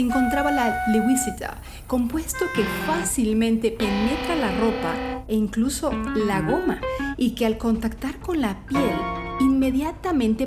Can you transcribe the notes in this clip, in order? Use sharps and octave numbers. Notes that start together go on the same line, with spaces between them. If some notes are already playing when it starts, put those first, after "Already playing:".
F#5
C5
F3 G3
G5
C4 B4
A3
C#4
A3
D#3
F#4
C5
C#4
F3 C#4 E4 F4 A#4 C#6